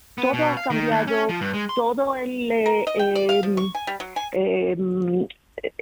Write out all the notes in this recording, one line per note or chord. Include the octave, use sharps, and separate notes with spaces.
B3
B2
F5
D#3
D#2
C#4
F3
G2
G#3
C6
A#4
D#5
G5
D5
F5
F3
C#6
G#5
G3
F#3
G#5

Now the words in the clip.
todo ha cambiado, todo el, em, em,